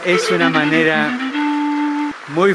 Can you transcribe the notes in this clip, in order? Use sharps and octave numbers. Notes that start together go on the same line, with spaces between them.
A4
B4
A4
C4
C4
D4
B3
A3
B3
C4
D4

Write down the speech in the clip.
es una manera muy